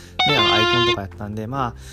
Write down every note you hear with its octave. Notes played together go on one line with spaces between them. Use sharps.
F#5
A4
F4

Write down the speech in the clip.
ね、あの、アイコンとかやったんで、まあ、